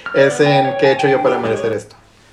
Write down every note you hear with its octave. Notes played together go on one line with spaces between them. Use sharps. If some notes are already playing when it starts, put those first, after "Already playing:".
F6
D5
B3
G5
C#5
G#5
G5
D4
G4
G#3
C#5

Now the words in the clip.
Es en ¿Qué he hecho yo para merecer esto?